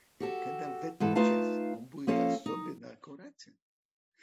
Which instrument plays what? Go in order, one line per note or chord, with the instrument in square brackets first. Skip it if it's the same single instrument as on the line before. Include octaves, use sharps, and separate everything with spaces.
[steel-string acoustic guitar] F#4 G4 A4
G#2 E3 A4
A3 D#4 F4 B4 F5 A5
F3 A#3 C#4 A4 D#5 F5
D#4